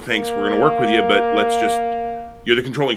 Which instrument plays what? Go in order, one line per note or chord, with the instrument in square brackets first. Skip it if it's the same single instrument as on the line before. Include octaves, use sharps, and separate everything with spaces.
[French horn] A#3